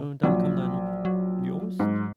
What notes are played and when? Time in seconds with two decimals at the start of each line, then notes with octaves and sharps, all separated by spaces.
0.23 A#1 F#3
1.05 F#3
1.80 G#2